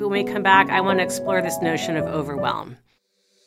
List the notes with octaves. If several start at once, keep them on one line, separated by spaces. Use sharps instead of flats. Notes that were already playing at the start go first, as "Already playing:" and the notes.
Already playing: C#3 G#3
G#3 B3
C#3 C#6
B5
G#3 B3 C#5
C#3 E5
G#5
G#3 B3 F#5
E5
E2 D5
F#3 D5